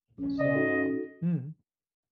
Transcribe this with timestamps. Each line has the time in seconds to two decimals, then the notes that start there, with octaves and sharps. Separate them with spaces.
0.18 A#1 C#4
0.39 G#1 C#3 D5 D#5
0.55 D#4 F#4 A4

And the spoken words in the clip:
så mm.